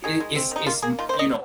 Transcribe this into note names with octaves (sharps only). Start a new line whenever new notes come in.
D#3 G#4
G#3
C4
D#3 D#4
A#3 F4
A#3 G#4
D#3 F4
D#3 C5
D#5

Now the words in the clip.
it's it's you know